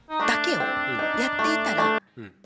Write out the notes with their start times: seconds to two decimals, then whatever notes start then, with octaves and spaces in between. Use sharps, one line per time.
0.10 D#4
0.20 A3 D4
0.60 C4
0.99 D#4
1.39 A3
1.78 A3